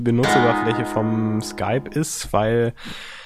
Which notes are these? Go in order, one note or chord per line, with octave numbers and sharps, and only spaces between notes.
G#3 B3 D#4 F4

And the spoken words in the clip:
Benutzeroberfläche vom Skype ist, weil